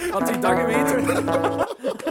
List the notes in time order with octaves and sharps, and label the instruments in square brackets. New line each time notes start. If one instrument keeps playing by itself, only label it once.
[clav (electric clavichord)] E3 [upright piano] B3
[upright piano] E2 [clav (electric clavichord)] F#3
[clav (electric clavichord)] E3
[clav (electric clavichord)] D3 [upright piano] C#4
[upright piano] G#2
[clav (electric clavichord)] E3 [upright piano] C#4